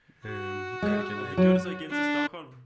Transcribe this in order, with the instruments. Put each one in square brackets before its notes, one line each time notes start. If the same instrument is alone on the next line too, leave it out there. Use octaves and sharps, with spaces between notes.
[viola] F#4
[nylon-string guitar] G#3
F#3
[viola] D4